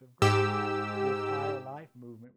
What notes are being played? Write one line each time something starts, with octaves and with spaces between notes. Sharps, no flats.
G#2 G4 E6